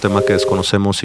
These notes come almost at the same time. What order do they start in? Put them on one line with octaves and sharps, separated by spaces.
C5 D#5 G4 G#4